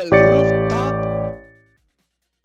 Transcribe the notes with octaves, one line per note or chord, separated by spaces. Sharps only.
A1 G4 C#5 D5 A6 C#7